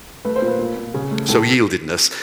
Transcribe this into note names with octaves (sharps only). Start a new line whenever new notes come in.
A3 B4
C5
A#2
B4
A#2
A#2
C#3
A3
A2 A4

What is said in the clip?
So, yieldedness.